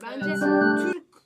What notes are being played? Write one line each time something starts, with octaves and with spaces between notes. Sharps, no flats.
G3 F#6
D4 G4 D5 G6
A3 F#6
F#6